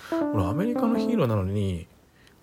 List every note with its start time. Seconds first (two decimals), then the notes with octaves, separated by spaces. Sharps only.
0.12 E4
0.21 D4
0.76 C4
0.94 A3